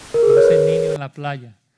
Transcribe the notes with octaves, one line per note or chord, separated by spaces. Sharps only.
A#4
G#4
A#4
C#5
B4